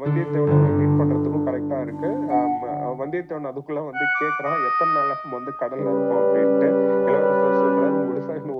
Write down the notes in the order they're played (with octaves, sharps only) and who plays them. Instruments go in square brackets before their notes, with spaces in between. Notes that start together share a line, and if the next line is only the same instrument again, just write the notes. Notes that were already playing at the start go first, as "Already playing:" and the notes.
[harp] D3 D4 A4
[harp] G1 D3 [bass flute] D4
[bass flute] D4
[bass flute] F#5 [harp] C#7
[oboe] F#5
D6
D#5
[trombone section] C#3 G3 C#4 B4